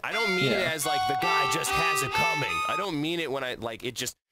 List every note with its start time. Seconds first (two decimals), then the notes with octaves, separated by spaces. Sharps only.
0.11 F5
0.82 F#5 C#6
1.20 G4 A4
1.66 G4 D#6
2.12 A4
2.48 D#6